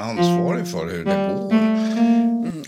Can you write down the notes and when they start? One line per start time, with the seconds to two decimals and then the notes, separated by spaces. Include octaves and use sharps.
0.16 F3
1.06 G3
1.51 A3
1.96 A#3